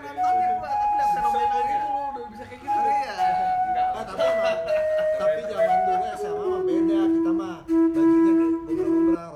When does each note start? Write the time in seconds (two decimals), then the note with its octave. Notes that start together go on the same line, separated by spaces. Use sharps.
0.17 F#5
0.68 G#5
2.68 G#5
3.18 F#5
4.18 E5
4.68 D#5
5.57 E5
5.68 F#5
6.19 G#4
6.44 F#4
6.69 E4
7.69 E4
7.94 E4
8.69 E4
8.77 F#4
8.85 E4